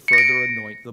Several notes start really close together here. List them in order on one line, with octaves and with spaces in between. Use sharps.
C#7 A#6 D7